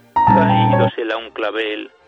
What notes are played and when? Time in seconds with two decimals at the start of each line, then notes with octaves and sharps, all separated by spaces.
0.16 A#5
0.27 A#2 G3 A#3 C#4 A5
0.49 G5
0.73 C#5